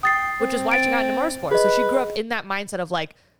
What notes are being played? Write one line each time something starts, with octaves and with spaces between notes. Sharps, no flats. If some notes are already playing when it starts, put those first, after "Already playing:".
G5 D#6 A6 C7
C4
A6 D7
G#4 B4 D#5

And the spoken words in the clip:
which is why she got into motorsports. So she grew up in that mindset of like,